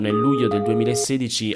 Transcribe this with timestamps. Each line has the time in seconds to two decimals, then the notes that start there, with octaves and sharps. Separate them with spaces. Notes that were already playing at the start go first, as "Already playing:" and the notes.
Already playing: D4
0.10 G#4 D#6
0.38 G#4
0.51 F5
0.64 G#4